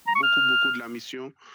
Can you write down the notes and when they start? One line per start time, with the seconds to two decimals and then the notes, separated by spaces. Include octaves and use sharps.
0.07 A#5
0.15 C#6
0.23 F6